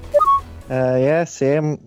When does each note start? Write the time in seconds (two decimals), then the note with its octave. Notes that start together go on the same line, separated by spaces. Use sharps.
0.14 D5
0.20 D#6
0.26 C#6